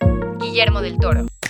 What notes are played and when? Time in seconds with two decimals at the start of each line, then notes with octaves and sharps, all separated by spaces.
0.01 G#2 F3 A#3 C#5
0.22 A#4
0.41 A#4
0.62 A#4
0.80 G#4
1.00 A#4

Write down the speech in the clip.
Guillermo del Toro.